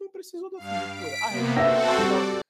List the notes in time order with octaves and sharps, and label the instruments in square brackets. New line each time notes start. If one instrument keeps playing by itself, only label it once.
[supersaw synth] G2 F5
B6 D7
C3 A#3 B3
[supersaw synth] C4 F#4 A4 [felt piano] B4 E5 A#6
[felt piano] G3 [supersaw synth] D5